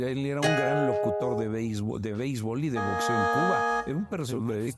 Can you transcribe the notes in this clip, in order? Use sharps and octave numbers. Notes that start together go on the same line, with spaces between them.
G#4 D#5 F#5
A#3 D#5 G#5